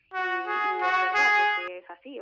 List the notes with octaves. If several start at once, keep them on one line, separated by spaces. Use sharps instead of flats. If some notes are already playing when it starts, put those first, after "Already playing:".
F#4
G#4
F#4
G#4